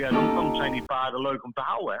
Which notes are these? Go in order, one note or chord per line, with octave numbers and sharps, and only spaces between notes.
A#3 C#4 D#4 F4 G4 A4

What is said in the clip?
Ja, dan, dan zijn die paarden leuk om te houden.